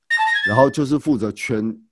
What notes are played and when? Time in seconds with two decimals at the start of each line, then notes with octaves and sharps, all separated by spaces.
0.10 A#6
0.18 A5
0.26 A#6
0.34 G#6
0.42 A6